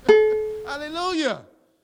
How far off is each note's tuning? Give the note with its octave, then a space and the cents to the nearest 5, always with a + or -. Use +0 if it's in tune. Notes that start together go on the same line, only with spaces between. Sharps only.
A4 -40